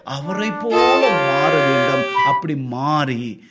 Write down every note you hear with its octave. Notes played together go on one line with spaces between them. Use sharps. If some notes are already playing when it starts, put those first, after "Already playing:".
D4
F4 A4 D#5 A5
F4 G4 C#5
B5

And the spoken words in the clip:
அவரை போல மாற வேண்டும். அப்படி மாறி